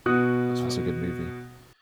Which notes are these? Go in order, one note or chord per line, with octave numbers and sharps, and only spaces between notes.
B2 F#4 F#5 D#6 F#6